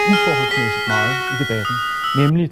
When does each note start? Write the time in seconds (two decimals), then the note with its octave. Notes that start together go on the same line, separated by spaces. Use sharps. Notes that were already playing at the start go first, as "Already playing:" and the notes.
Already playing: G#4 A#6
0.13 F6
0.51 G#4 B6
0.89 F#4 F#6
1.27 F#6
1.65 D#6
2.04 E6